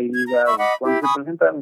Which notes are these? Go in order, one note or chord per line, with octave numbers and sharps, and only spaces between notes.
G#6
A#5
E5 B5 C#6 E6
D#5 F#5 B5 D6
E4 G4
G#5 B5 C#6 D#6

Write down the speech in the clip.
y diga, y cuando se presentan